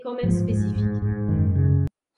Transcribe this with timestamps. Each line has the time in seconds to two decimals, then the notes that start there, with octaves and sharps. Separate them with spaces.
0.23 G#2 F3
0.50 G#2
0.76 G#2
1.02 G#2
1.28 F#2 D#3
1.55 C#3